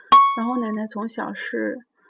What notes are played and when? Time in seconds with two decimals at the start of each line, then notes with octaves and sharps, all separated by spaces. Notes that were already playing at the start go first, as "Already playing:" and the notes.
0.12 C#6